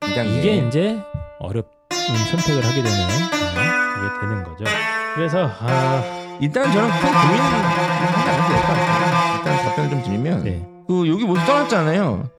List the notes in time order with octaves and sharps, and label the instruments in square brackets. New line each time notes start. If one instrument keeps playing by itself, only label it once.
[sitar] D4
F4
E4
E4
E4
F4
E4
D4
B3
G#3
A3
F3
E3
F3
E3
F3
E3
F3
E3
F3
E3
F3
E3
F3
E3
F3
E3
F3
E3
F3
E3
F3
E3
F3
E3